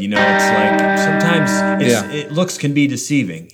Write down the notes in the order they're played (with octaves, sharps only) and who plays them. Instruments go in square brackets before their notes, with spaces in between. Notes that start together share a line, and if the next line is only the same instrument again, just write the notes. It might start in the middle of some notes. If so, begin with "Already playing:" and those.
[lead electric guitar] G3 D#4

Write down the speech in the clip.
You know, it's like sometimes it's, Yeah. it looks can be deceiving.